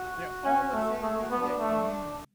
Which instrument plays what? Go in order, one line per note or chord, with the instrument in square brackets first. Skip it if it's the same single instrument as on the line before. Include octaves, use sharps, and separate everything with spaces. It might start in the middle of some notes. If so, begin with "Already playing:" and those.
Already playing: [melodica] F#4
[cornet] C#4
A3
[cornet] A3 [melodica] G#4
[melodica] F#4
[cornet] B3
[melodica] D4
[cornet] A3